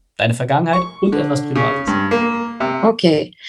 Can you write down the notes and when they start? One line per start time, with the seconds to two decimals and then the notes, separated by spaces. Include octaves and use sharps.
0.73 C#6
1.12 D3
1.56 C#3
1.87 G2
2.11 A#3
2.60 C3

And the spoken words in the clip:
deine Vergangenheit und etwas Privates. Okay.